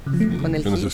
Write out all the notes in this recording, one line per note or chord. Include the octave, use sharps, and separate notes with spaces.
C#3
F3
A3
F3
C#3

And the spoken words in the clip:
Sí, con el nuestro gis.